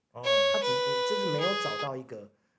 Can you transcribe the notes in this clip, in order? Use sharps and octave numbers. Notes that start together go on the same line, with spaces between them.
C#5
B4
G#4